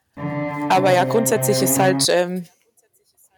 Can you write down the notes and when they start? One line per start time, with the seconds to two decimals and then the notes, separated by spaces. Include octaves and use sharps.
0.18 D3
0.75 C3
1.32 C3
1.62 C#3